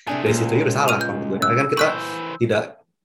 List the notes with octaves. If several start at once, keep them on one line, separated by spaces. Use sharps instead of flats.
C3 A3 D4 G#4 G#5
C#2 A#2
F6 D#7 F7
G6
E6 F#6
E3 C5 C#6 F#6 B6